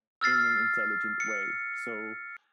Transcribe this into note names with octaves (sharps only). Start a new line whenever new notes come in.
E6 F6 A6 C7
C#7